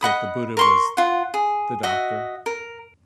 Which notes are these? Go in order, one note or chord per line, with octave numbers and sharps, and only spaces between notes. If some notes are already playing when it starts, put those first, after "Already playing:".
D#5 F#5 B5 D#6
A#4 C6 C#6
F4 F#5
G#4
F#4 D#5 E5
A#4